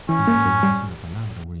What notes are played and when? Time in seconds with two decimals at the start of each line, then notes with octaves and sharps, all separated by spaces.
0.09 E3 C#4
0.27 A#3
0.45 F#2
0.63 G3